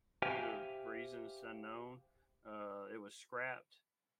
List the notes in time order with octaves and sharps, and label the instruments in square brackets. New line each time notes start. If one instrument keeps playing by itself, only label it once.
[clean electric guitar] G4 C5 E5 F5 G5 G#5